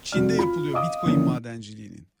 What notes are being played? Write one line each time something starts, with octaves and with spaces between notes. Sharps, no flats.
F1 F2 F#4 D5 F6
F4 B5
D#5 F5 D6 D#6
D3 E3 F3 A#3 C#4 D4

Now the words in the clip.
Çin'de yapılıyor Bitcoin madenciliğinin.